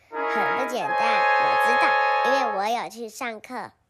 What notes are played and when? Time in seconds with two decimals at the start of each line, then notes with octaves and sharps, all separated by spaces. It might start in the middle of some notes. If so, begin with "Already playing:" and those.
0.14 C#4 D#4 E4 G#4 A#4
0.80 A4 C5 C#5 D#5 G#5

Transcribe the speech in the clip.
很不简单。我知道，因为我有去上课。